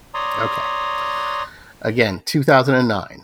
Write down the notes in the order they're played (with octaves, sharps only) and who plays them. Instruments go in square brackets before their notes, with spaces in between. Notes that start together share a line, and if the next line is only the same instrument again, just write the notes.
[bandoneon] C#5 D5 A#5 C6 D#6